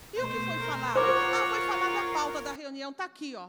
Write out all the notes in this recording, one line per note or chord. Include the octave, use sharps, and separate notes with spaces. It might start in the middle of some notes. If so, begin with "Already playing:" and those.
B2 A3 C5
A#4
F4 A#4 C5 C#5 F#5 D6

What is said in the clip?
E o que foi falado? Ah, foi falado a pauta da reunião, está aqui, ó.